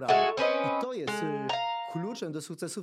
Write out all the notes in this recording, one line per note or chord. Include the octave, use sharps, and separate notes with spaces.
G#3 A3 E4 F#4
C4 C#4 B4 D#5
G#3
F5 A#5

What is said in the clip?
radę. I to jest y, kluczem do sukcesu